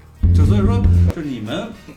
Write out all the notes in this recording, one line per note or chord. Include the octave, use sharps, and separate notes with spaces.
F2
G#2
G2
F2